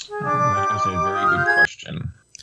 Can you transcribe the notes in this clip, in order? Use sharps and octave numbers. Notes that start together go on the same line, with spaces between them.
G#4
D4 D6
D4
G4
D#4
D#4
G4
F4 D#6
F4 F6
G6
G#4 G#6